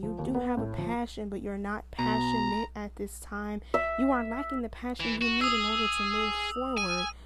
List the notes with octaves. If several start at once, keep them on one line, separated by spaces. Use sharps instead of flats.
F3
D#2
B3
A2
F3
B2 A#5
E5
E3
F#4
G#4 D#6 E6
G#5 D#7